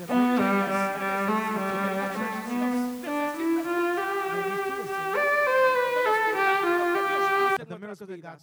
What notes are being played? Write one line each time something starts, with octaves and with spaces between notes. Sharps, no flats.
B3
G3
G3
G3
A3
G3
A3
B3
D4
E4
F4
G4
G4
D5
C5
B4
A4
G4
F4
G4